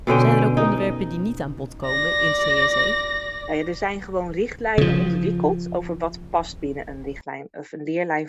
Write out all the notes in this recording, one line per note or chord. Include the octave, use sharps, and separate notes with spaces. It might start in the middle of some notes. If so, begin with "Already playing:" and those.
B2 D3 C#4 G5
D#4
D5 A#6
C#3 F3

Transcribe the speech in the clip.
Zijn er ook onderwerpen die niet aan bod komen in CSE? Ja, er zijn gewoon richtlijnen ontwikkeld over wat past binnen een richtlijn of een leerlijn